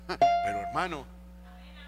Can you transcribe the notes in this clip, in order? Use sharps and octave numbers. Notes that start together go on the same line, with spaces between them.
F5